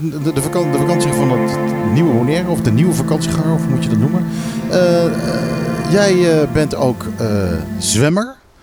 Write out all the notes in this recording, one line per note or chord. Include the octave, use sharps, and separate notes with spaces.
D3 A3 C4 F4 A4
D2 C3 E3 A3
D2 C3 E3 A#3 F4
G2 F3 A3